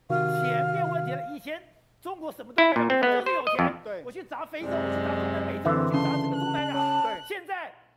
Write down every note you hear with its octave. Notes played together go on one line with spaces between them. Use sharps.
C3 D#3 F#4 F5
E4
A#2
C4
B3
C5
D#5
F2
F#2 C3 G#3 D5
D3 E3 C4 E5
C#3 A5 C6
F#6
C#4 A5